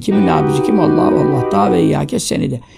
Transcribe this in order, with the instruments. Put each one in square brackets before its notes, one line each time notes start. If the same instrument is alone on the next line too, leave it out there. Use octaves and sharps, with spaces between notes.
[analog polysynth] D#4 F#4 G4 B4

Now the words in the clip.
Kimin abici kim? Allah Allah. Daha ve iyyâke seni de.